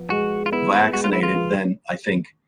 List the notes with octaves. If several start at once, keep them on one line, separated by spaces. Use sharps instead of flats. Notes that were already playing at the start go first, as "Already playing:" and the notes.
Already playing: F3 B3
G#3 F#4
F4
B3 E4
G#3 F#4
F4
E4
F4
F3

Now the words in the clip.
vaccinated, then I think